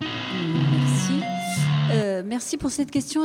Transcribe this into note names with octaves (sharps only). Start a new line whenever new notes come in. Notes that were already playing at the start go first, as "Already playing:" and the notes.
D#4 F#4
C#3 B3
C#3 B3
F#3
F5
D2